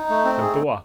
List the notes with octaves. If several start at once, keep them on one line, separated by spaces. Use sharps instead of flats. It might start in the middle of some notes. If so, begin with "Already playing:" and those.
Already playing: D#4
A3
C4
G#4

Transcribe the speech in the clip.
很多啊。